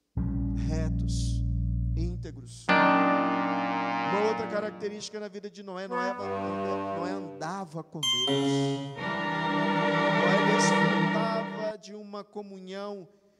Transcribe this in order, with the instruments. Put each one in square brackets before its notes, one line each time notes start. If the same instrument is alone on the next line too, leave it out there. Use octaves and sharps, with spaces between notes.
[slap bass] A#1 F3 G3 C#4
[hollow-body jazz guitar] F#2 [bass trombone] A#2 [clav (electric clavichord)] D#3 D4
[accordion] B3
G2
[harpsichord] C6
C#3
[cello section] E3 G3 D4 A#4